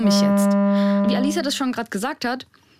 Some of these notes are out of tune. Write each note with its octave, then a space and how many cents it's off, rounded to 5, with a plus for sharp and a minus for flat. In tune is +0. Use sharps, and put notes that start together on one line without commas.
G3 +35